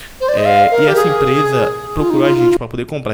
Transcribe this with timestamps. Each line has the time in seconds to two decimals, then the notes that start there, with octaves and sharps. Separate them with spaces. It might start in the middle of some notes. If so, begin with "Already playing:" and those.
0.21 C5
0.29 D5
0.37 D#5
0.45 F5
0.71 A#4
0.88 G4
0.96 G#4
1.98 F4
2.10 D#4
2.22 F4
2.38 F4